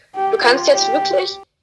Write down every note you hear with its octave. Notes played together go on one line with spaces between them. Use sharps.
G4
F4
G4